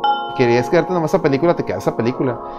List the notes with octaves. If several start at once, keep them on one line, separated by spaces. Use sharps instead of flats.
G#5